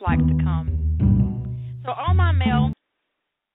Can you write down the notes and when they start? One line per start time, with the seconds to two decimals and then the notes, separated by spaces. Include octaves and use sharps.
0.07 D#2 D#3 B3
0.68 D#2
1.00 C#2 G2 A#2 G3
1.20 B2
2.07 F2
2.46 D2 A3